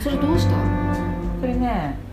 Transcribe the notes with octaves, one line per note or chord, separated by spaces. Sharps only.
F#2 F3 D4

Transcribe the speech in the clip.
それどうした？それね